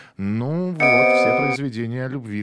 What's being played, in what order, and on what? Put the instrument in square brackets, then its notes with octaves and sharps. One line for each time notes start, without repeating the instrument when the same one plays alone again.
[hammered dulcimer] C3 [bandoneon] B3 [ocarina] D#5 [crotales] C#7 D7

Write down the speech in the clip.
Ну вот, все произведения о любви.